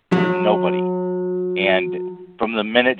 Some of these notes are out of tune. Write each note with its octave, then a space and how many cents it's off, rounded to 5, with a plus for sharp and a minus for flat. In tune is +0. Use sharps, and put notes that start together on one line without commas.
F#3 -30